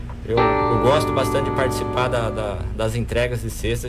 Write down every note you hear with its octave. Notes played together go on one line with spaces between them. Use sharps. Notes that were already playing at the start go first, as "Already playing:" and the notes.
G#2 B2 F#3 D4 G4 A4 A#5